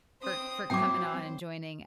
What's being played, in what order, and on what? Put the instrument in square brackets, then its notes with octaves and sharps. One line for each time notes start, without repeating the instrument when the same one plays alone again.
[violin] C4 D#6
[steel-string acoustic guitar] F#3 C4 E4 [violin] C5 [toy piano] G5 D6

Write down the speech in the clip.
for for coming on and joining.